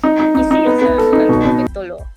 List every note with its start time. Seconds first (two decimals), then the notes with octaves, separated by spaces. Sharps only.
0.03 D#4
0.20 D#4
0.35 D#4
0.51 D#4
0.66 B3
0.82 B3
0.98 A4
1.13 D#4
1.29 B2
1.45 B2